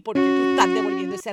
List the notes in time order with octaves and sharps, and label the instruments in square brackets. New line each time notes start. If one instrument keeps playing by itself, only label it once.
[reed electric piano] C#4 [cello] F#4